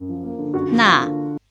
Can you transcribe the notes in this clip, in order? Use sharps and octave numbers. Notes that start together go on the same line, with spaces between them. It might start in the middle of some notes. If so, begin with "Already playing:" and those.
Already playing: F#2
F3
A#3
D3
F#2 F#4
F3
A#3 F4
D3